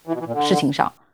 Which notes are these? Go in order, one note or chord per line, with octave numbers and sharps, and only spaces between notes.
E3
B2
E3
A#2
D3